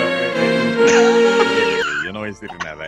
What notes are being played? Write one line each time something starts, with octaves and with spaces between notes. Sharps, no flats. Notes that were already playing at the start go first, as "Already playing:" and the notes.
Already playing: F3 C4 C#5
E3 A#3 C#4 C5
F3 A#3 C#4 A#4
G3 C#4